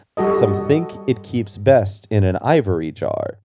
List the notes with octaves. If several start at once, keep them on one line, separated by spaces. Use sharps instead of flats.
G3 F#4 A4 D#5